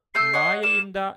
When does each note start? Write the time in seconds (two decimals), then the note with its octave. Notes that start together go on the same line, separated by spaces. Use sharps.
0.15 A3 E6 G6 C7
0.33 C#5 D#5 F#5
0.63 A#3 D5 E7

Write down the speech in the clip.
ಮಾಯೆಯಿಂದ